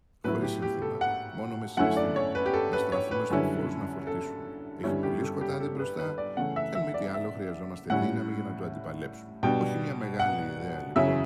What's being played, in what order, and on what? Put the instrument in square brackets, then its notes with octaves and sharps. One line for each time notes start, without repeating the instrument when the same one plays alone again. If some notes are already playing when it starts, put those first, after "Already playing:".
[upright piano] A2 F#3 B3 E4 B4
G4
G4
A4
F#5
F#2 D3 A3 C#4 E4 F#5
D5
C#5
B4
G4
A4
B4
C#5
B4
F#2 D3 G3 C#4 E4
A4
G2 D3 G3 C#4 E4 C#5
G4
A4
G4
A4
B4
B4
D5
C#3 E3 A3 C#4 F#5
E5
E5
D5
E5
A2 G3 C#4 E4 F#5
B2 G3 D4 G5
F#5
F#2 C#3 F#3 C#4 E4 E5